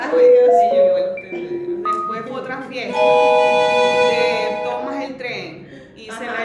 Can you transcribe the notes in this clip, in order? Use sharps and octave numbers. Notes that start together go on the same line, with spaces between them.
B4
F5
C#5
D7
F4
F4
F4
D#6
B4 D#5 G#5 A5